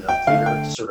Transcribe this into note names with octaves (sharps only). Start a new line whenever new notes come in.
G5
D3 A3 F5
G5